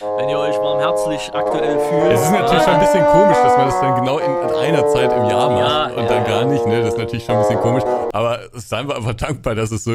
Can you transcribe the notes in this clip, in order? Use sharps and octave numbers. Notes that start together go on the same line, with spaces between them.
G#2
G#2
G#2
A#2
D3
D3
D#3
F#3
A#3
B3
D#4
D4
D4
B3
F#3
F3
D#3
D3
B2
A#2
B2
A#2
G#2
F#2
G#2
B2
A#2